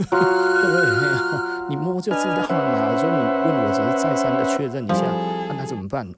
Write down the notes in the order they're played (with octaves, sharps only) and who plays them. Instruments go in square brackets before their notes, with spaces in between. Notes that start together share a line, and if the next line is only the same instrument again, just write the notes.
[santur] F#3 F4 [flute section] F6 F#6
[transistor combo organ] D4 B4 D#5 G#5 F6
C#4 B4 C5 E5 F#5
[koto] F3 [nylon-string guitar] G3 C4 E4 [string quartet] G#4 A4